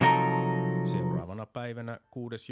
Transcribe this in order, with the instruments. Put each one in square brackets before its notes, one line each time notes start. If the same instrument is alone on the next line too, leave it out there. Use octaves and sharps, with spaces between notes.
[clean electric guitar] C3 F3 F#3 D#4 A4 A#4